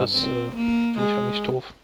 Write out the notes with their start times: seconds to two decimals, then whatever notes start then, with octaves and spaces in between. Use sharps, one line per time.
0.12 C4
0.56 A#3
0.98 G#3